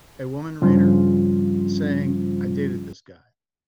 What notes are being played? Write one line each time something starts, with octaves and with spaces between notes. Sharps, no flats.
G2 C#3 F3 G3 C#4 F4